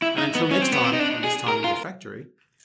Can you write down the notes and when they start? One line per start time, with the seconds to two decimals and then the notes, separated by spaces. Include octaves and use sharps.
0.02 E4
0.18 D#4
0.35 B3
0.51 C#4
0.62 C4
0.73 B3
0.84 C4
0.93 D#4
0.99 D4
1.24 G#4
1.48 A#4
1.64 F4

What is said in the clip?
And until next time, and this time in your factory,